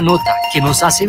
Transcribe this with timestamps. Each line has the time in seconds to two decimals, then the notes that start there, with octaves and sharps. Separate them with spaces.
0.09 A#5
0.26 F5
0.44 A#5
0.62 A#5
0.79 F5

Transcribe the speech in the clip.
nota que nos hace